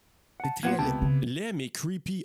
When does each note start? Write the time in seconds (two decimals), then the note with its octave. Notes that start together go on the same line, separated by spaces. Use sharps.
0.40 F#5 A5
0.63 A#2 A#3 B3 F4 F#5 G#6
0.79 C#2 C3 B3 G5 A5
1.02 C#3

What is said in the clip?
C'est très laid. laid, mais creepy.